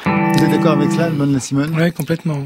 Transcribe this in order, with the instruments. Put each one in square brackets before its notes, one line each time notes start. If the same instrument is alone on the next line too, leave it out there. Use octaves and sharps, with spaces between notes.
[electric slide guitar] D3 G3 A4 [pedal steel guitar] E3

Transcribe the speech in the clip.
Vous êtes d'accord avec cela, Mona Simone Ouais, complètement.